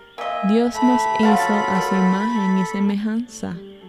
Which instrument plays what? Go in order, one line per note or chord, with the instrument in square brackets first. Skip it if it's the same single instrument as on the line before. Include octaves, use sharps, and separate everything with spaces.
[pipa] A#3 D#5 [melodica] E5 G#5
[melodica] A3 [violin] B5 B6
[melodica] F#3 F4 A4 [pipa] F5 F#5 A5
[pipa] A3 A#4
[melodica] A4